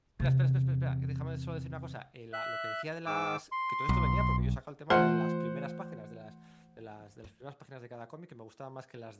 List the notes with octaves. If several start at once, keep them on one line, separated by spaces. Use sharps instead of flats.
E2 C3
E5 F#6
G#2 D6 E6
C6
B1
E3 A3 F4 C5 F#5 C6